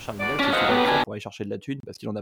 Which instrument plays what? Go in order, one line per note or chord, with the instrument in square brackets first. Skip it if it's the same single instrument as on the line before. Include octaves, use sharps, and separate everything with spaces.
[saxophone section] E2 F#4 D5
[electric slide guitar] C#4 D4
[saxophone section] F#2 E3 F#5 [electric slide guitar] C5 D#5 F5
[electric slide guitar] F#3 B3 [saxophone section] G4 B4
[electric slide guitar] B2 D4 G#5